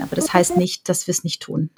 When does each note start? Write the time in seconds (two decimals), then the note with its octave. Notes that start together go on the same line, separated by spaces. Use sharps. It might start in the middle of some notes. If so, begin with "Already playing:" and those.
0.21 D#4 D#5
0.35 E4 E5
0.50 F4 F5